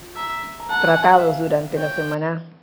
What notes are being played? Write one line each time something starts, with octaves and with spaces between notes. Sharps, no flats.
E5 A#5
A#5
F#5 A5
G#5
E5
F5
C#5 G5